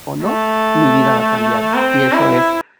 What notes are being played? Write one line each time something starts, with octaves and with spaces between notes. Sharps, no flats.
A3
C4
E4